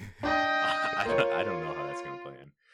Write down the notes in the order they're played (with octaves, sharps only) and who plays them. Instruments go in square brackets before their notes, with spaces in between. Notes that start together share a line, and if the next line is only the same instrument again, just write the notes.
[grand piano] D4 [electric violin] D#5 G5
[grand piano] A#3 C#5 [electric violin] F4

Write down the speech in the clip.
I, I don't, I don't know how that's going to play in